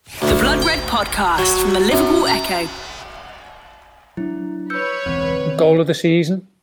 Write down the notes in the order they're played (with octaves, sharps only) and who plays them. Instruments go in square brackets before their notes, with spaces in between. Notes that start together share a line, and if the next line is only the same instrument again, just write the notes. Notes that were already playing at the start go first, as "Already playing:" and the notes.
[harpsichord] D2
G5
F#3
F#2
A#5
[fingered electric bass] F#3 D4 [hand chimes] E4
[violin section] B4 C#5 [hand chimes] E6 G6 C#7
[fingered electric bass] E1 C#2 E3 [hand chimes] C4
[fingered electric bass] D#3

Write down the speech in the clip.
The Blood Red Podcast from the Liverpool Echo. Goal of the season,